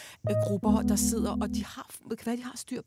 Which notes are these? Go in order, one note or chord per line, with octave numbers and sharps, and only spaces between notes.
A2 D#5
D2 G#3 B3